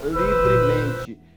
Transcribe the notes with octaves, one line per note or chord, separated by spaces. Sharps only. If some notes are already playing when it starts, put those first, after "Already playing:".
F#1 B4 C5 E6
A#2